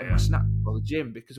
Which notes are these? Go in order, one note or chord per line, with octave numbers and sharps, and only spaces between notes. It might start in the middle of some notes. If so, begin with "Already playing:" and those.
G#1